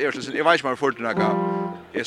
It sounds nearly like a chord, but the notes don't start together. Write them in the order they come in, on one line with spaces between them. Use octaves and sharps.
F3 G3 F4